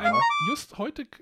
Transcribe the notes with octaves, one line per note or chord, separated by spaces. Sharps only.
F5
C#6
A#5
D6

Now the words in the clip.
ein, just heute